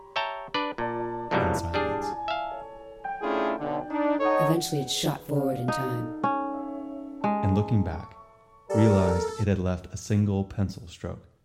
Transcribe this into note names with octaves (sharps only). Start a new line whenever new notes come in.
C#5 E5 G5 A5 A#5
D4 B4 D5
A#2
C2 F2 G#2 B2 F#3 G3
G3 D4 G#4
E5 F5
A3 C#4 D4 E4 F4 G#4
B1 D3
D4 D#4
D#4 A4 C#5
D#4
C#4
G#3
G3 A4 A#4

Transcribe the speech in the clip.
In silence. Eventually, it shot forward in time. And looking back, realized it had left a single pencil stroke